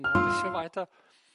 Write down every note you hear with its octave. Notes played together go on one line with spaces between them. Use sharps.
F6
F4 C6 E6